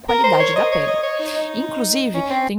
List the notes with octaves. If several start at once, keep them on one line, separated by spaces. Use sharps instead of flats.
A#4
C5
C#5
D#5
C#5
D#5
C#5
D#4
D#4
C#4
C4